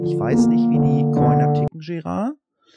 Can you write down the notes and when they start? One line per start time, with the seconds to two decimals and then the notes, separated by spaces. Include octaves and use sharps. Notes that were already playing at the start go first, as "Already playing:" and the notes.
Already playing: D3 F3
0.31 A#3
0.74 D3
1.17 D3